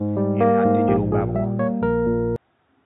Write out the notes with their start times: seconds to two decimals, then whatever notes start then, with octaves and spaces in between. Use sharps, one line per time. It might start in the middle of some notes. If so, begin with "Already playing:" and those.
Already playing: G#2
0.17 G3
0.40 A#3
0.65 G#2
0.87 A#1 G4
1.11 A#2 G#4
1.35 G3 E5
1.59 A#3 C#5
1.82 A#1 A#4
2.06 A#2